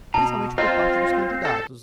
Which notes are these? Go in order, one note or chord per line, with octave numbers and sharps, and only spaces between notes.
B2 A5
C4 F4 D#5
A4